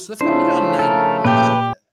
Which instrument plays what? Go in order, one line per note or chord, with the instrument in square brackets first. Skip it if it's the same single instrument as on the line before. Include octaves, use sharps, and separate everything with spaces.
[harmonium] C#3 F3 A3 [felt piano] D4 E4 [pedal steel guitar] C5
[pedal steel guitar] A4 A#4
[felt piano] A#2 [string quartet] G4 [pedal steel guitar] B4 G5